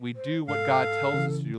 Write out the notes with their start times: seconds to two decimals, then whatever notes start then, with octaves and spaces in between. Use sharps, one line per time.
0.16 C5
0.48 G#2 A4 F5
1.14 C#3 E3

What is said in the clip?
We do what God tells us to do.